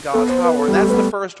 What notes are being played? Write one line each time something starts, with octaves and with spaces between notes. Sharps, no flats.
B3 A4
C5
B4
A4
G3
G4
A3
B3 B4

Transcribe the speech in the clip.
God's power. And that's the first